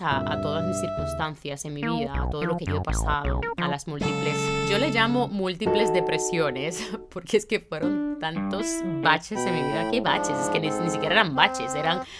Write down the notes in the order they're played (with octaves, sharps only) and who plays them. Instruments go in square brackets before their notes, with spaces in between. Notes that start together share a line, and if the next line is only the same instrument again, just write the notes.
[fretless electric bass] D2 A#2 C4 [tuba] G2 [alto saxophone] E5
[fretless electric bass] B2
D#2 C#3
[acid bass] A#3
B1
F3
F#2
A1
B1
A#4
F3
[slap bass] C#3 F#3 G#3 [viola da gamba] A4
[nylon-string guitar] D#4 F#4 A4
D4
[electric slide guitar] G2
E4
D3
[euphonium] B2 [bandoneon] G5 B5
[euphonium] A2
[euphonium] G#2 [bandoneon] F3 D4
[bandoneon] C4 A4
C4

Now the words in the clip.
a, todas mis circunstancias en mi vida, a todo lo que yo he pasado, a las múltiples, yo le llamo múltiples depresiones, porque es que fueron tantos baches en mi vida. ¿Qué baches? Es que ni siquiera eran baches, eran